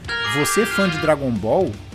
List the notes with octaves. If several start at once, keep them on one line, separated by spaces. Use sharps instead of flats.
A#4 F6 G#6
G#4 D6
G4
F4
F4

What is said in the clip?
você fã de Dragon Ball,